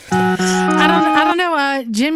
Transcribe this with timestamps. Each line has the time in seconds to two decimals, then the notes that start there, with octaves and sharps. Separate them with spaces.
0.11 F#3 G#5
0.39 F#3
0.53 G#5
0.68 D#4
0.75 A#5
0.80 G#5
0.96 D#4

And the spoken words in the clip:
I don't. I don't know, uh, Jim.